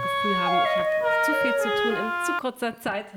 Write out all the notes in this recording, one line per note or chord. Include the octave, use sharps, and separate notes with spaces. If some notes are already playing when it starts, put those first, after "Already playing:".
Already playing: C#5
G#5
F5
D#5
D#5
A#4 D#5
C#5
G#4
F4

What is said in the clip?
Gefühl haben, ich habe zu viel zu tun in zu kurzer Zeit.